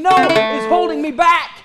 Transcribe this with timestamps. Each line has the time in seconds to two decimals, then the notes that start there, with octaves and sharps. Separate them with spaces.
0.11 A4
0.17 C4
0.23 F#4
0.29 E4
0.36 A3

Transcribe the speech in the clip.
know is holding me back.